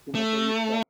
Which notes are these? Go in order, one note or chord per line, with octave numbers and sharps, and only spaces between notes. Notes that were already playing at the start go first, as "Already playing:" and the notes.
A3